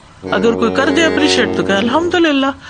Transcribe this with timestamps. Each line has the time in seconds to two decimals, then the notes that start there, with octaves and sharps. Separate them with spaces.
0.24 F#2 D3
0.56 F#3
0.78 A3
0.88 G#3
1.18 F#3
1.41 A2
1.66 A2
1.89 G#2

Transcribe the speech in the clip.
اگر کوئی کر دے اپریشیٹ تو کہ الحمد للہ